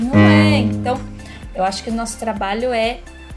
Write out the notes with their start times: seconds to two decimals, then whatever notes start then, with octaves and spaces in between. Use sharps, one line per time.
0.14 G#2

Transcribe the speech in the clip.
Não é. Então, eu acho que o nosso trabalho é